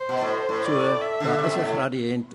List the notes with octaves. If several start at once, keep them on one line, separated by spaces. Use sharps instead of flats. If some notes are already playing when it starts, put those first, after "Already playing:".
Already playing: C5
B2
A2
A2
D5
E5
D3
C3
B2
A2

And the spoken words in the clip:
So daar ja, is 'n gradiënt.